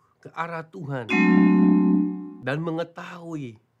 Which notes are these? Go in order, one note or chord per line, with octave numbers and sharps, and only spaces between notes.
F#3 G#3 A3 C4 D4 F#4